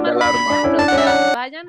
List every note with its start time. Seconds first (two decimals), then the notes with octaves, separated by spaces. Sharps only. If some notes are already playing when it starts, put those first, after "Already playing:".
Already playing: D4 F#4
0.21 B5
0.50 D4
0.64 C#4 E4
0.78 D4 A5
0.88 F#5
0.92 C#4
0.98 E5
1.07 D4 F#5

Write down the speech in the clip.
mala señal, o sea, vayan